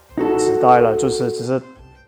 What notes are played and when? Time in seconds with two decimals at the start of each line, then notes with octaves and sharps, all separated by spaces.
0.18 D#4 F#4 A4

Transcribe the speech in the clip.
紫带了，就是只是